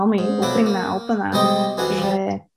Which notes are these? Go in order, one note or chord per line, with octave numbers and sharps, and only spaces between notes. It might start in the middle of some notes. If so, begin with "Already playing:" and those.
G#2
B1 F3 F#3 E4 F#4 D6
A#3
B1 G3 G#3 C5 D#5 G5
F2 E3 D4 F#4 G#5
F3 G3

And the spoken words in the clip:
veľmi úprimná a úplná že